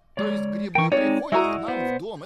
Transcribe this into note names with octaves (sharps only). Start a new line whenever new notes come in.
G#3 C#5 D5
E3 A#4 G5 C#6
G#3 C4 D#4 C#5 D5
G#3 E4 F#4 A#5 C#6 D#6
B3 C5